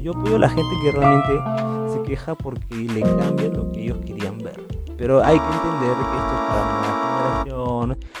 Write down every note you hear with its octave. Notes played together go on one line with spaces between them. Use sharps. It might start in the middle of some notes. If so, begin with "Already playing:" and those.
B1 D#4
C6
C3 E5 F5 D6
A3
F3 G3 A#3 C5 D#5
A3 A#3 C#4 E4 A#5 D6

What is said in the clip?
yo apoyo a la gente que realmente se queja porque le cambian lo que ellos querían ver. Pero hay que entender que esto es para nueva generación